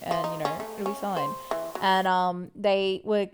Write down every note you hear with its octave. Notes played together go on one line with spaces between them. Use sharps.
F3
D#4
C#4
A3
C#4
C5
E3
F#3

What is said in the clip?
and you know it'll be fine. And um, they were.